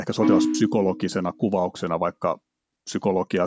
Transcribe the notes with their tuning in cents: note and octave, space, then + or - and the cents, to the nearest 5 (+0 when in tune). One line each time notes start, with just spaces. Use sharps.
B3 +25 D#4 +0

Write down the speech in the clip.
ehkä sotilaspsykologisena kuvauksena, vaikka psykologia